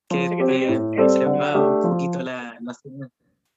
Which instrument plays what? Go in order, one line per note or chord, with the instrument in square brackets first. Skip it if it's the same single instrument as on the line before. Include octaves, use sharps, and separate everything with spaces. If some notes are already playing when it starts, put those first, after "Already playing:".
[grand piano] F3
C4 G4
A2
G3 C4 A4 D5
D3
A3 D4 G4
F3